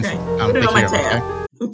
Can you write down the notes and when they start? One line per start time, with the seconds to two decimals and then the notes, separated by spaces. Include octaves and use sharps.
0.11 F1
0.26 A#4
0.40 D7
0.61 G6
0.76 A5
0.94 D6
1.10 G4
1.29 G#4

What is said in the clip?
can um, Put it on my tab. Okay?